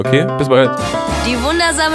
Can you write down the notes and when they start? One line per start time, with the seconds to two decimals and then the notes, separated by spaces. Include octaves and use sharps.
0.05 C3
0.28 C4
0.65 D4
0.94 E4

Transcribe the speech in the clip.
okay? Bis bald. Die wundersame